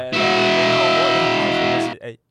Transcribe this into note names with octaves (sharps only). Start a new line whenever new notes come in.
E4 F#4